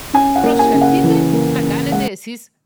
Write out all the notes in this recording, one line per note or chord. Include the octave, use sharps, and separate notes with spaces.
C#4 G#5
F#5
A#3
G#5
C#3
F#5
E3
A#3
C#3
G#3 F#5